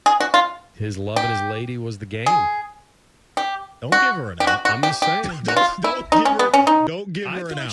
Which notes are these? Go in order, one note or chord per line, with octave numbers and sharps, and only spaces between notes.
G#4
F#4
F4
G4
G#4
G4
F#4
G4
F#4
F#4
G4
G4
F#4
F4
E4
D#4
C#4
B3
C#4
D#4